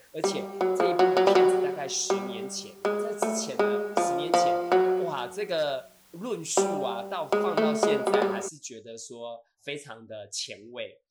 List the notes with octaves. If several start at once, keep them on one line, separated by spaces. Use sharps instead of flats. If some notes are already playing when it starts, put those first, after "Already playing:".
G3
F#3
F3
F#3
F#3
G3
F#3
G3
G#3
A3
G#3
F3
F3
F#3
G3
G#3
A3
G#3
G3
G#3
G3